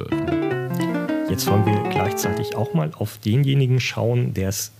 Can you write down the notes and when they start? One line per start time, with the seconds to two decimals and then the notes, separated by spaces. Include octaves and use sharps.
0.12 D2 E4
0.28 F4
0.31 D3 E4
0.42 G4
0.51 C3 F#4
0.70 F3
0.80 E4
0.89 A#3
0.94 D4
1.08 C#4 D#4
1.28 C3
1.47 F3 G4
1.66 A2 G#4
1.85 F#3 F#4
1.96 G#4
2.04 A3 G4
2.23 A2 G#4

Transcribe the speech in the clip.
öffnen. Jetzt wollen wir gleichzeitig auch mal auf denjenigen schauen, der es